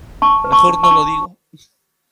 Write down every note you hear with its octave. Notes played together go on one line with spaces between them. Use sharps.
D4 A5 C#6
B4
A5 C#6
D4
A5 C#6
D4